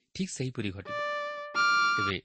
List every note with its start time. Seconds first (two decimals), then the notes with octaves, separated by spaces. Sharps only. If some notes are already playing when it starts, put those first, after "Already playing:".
0.88 D5
1.56 D6 F6